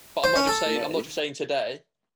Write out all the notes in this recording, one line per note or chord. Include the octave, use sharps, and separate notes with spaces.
C5
C#4
A4